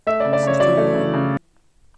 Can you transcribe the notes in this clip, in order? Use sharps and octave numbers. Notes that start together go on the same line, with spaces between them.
A3 E5
D5
C#3
D5
C#3 C#5
F#3 D5
A3
C#3
C#3